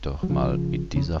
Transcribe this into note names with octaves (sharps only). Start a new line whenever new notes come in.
F#3
C#3 F3
C#3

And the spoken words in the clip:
doch mal mit dieser